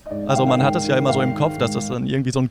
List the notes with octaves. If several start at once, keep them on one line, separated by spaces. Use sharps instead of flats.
D#5
G#2 D5
G5
D#3 F5
F5
G#2 G5
D#3
G#2 F5
D#3
G#2